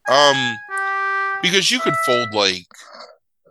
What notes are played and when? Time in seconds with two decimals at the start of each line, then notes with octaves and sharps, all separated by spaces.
0.06 G#5
0.71 G4
1.79 E5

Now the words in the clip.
Um, because you could fold like,